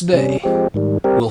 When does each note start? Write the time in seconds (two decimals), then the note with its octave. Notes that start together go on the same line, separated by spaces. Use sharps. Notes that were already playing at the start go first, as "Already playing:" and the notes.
0.13 C3 G3 C#4
0.43 F3 G#3 C4 G4
0.74 G#2 D#3 G3
1.04 G3 C4 G4 A#4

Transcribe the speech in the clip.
day will